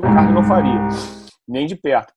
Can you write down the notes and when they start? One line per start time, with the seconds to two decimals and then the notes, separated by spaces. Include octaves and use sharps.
0.03 C2 G#2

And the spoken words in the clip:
o Carly não faria, nem de perto.